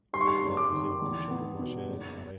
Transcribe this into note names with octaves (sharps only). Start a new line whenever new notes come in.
G3 C6
C#6
C6
F#1
D6
D#3
E2
B3
B2
F#1